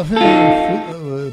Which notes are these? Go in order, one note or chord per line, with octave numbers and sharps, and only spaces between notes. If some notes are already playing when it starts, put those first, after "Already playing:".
D#4 F4 A4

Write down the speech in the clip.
vem. Eu